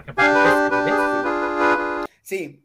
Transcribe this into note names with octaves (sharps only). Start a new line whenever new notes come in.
D4 G4 F5 G#5
B4
G#4 C5
D4 G4 B4
G#4
B4
D4 F4 G#4 B4
B4
B4
D4 F4 G#4